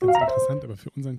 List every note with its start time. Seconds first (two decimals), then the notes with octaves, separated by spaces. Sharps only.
0.02 F#4
0.08 F5
0.15 A#5
0.21 E5
0.28 C5